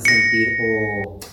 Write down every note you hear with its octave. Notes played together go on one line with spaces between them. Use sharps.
A#6 C#7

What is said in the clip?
sentir o